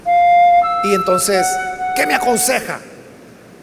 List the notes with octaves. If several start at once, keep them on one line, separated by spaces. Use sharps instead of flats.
F5
E6
F#5
F#5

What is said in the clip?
Y entonces, ¿qué me aconseja?